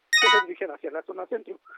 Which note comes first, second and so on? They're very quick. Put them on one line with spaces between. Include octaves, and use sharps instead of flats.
A#6 D#6 F#5 B5